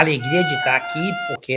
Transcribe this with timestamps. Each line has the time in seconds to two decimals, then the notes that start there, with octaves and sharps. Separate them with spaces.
0.22 F#5
0.81 F5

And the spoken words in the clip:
alegria de estar aqui, porque